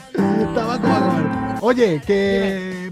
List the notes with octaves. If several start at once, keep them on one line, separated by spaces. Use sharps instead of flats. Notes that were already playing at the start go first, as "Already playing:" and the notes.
G2 E3 G3
A2 F#3 C4